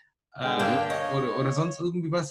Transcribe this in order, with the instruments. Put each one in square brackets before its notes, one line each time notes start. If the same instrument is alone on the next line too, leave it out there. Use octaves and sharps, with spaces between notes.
[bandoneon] D3 G#3 G5
[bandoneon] G2 D4 G5 [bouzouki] D3 A#3 F5
[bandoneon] C#5 [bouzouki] D#5